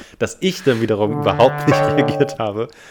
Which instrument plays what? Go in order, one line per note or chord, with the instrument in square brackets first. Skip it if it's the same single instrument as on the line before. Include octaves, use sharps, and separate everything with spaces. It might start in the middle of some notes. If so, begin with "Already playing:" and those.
[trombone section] D3
[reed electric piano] C#5 D#5 G5